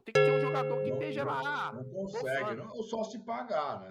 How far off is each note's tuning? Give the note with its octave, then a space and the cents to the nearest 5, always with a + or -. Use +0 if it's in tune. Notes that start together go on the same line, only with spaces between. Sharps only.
D3 +0 G#4 +10 C5 +0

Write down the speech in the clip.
Tem que ter um jogador que não, esteja não, lá. Não consegue, não, ou só se pagar, né?